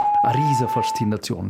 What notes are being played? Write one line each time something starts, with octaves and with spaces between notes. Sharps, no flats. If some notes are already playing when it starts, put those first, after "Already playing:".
Already playing: G#5
A5
A5